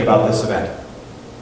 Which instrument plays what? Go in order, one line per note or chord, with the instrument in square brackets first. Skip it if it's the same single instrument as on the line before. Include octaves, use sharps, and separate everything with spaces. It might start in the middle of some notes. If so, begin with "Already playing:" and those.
[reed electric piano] B2 G3 E4 B4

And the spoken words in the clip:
about this event.